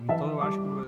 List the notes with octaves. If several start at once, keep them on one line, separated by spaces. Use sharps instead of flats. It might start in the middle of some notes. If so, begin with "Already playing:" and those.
E3 E5 A5
G3 A5 D6